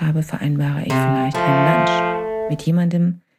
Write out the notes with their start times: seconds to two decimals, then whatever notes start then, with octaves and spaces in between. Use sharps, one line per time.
0.90 C3
1.35 F3 A3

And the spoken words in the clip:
habe, vereinbare ich vielleicht einen Lunch mit jemandem,